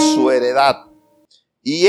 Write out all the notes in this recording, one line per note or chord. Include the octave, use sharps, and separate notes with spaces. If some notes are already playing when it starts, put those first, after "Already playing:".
Already playing: D#4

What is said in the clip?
su heredad. Y